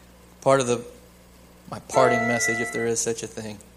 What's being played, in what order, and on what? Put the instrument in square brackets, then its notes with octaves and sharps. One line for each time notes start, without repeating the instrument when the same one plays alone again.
[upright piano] A4 E5 F5 [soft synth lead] B6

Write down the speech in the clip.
part of the my parting message, if there is such a thing,